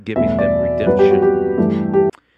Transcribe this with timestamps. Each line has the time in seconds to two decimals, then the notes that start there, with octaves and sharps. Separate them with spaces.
0.16 E2 B2 F#3 A3 E5
0.39 D5
0.86 G2 F#3 B3 B4
0.99 G4
1.11 F#4
1.22 G4
1.58 G2 E3 A3
1.94 G4